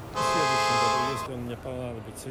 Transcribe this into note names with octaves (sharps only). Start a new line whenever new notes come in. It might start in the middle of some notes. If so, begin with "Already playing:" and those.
A3 G#4 C5